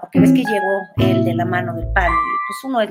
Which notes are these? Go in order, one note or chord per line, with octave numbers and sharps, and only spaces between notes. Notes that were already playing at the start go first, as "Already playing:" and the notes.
E3 F3 C4 C#4
G#5 G#6
A2 C3 A#3 E4 E5
A1
C6 D6 B6